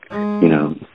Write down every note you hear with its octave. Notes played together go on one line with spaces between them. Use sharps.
G#3